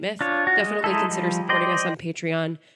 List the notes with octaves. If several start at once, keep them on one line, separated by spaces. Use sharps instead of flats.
D4 F4 C#5
F#4
G#3
G#3 D#4 E4 A4
F3 G3
C5 D5 D#5 G5 C6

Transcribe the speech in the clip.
Myth. Definitely consider supporting us on Patreon,